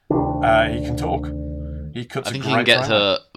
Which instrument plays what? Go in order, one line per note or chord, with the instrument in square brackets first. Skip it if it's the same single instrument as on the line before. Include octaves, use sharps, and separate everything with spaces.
[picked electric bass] D2 C3 D#3 D4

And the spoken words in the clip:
uh, he can talk. He cuts. I a think he can get to